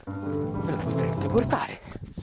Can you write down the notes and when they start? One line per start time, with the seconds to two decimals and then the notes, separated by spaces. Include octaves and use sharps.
0.07 G2
0.22 D3 G3
0.38 A1
0.54 G2 G3
0.70 E2
0.86 C3 E3 A3 C4
1.01 G1
1.17 G2 G3 E4 C5
1.33 C3